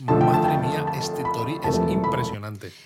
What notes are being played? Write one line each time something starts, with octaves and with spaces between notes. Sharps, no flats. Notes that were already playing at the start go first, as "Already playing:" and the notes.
F2 D3 F3 A3 A5
G5
A5
G5
A5
A5
B5
E1 E2 C3 F3 A3 A5
B5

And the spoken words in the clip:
madre mía, este tori es mm. impresionante.